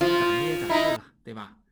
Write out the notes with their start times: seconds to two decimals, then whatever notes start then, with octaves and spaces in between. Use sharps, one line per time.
0.01 F3 F4
0.70 D#4 E4